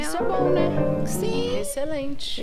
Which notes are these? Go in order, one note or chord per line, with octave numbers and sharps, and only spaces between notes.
F2 A#4 C5
B4 C#5
D3
C5 D5
G2 C#5 D#5
D#3 C5 D5
A2
F#3
F#2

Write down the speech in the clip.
Isso é bom, né? Sim. Excelente.